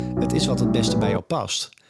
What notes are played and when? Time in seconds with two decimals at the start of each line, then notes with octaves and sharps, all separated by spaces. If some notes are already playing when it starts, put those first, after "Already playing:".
Already playing: B1
0.17 B1
0.40 G3
0.64 A2
0.87 E3 B4
1.01 A4